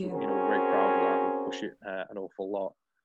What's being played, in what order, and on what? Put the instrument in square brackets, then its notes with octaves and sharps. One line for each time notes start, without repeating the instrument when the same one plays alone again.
[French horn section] C4 C#4 F#4 G#4 A#4 C5